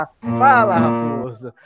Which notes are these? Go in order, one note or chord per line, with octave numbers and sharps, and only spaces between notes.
A#2
A#2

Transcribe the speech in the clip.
Aí, Fala, Raposa.